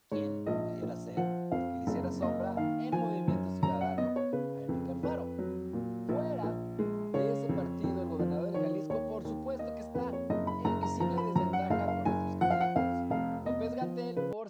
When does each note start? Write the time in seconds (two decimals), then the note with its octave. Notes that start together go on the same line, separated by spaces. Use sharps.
0.12 G#2 C#5
0.46 A#1 D#5
0.82 A#1
1.17 F3 F#5
1.52 F2 F5
1.87 F#1
2.22 A#3 D#5
2.57 D#3 F5
2.92 F3 G#5
3.28 F#2
3.63 F#2 A#5
3.81 F#5
3.98 B3 D#5
4.16 C#5
4.33 C#3 B4
4.69 F2
5.03 F2 B4
5.39 F#3
5.73 A#2
6.09 A#1
6.43 A#1
6.79 G#3
7.14 C#3 C#5
7.49 F2
7.84 F2
8.19 F3
8.54 D#3 C#5
8.90 D#2 C#5
9.25 D#2
9.59 A#3 D#5
9.94 F2 B4
10.13 C#5
10.30 F#1 D#5
10.47 B5
10.65 F#1 A#5
10.83 A#5
11.00 F3 A#5
11.18 B5
11.35 F#2 A#5
11.53 F#5
11.70 F#1 F5
11.88 F5
12.05 F#1 G#5
12.41 F3 F#5
12.50 F5
12.61 F#5
12.76 F2 F5
13.10 F1 F5
13.46 B3 D#5
13.81 F3
14.17 C#3 B4